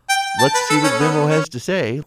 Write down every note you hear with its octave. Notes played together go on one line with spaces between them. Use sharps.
G5
A5
B4
A4
C#4
B3
C#4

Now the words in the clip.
Let's see what the memo has to say.